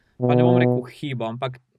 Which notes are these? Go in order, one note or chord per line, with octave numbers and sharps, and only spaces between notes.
B2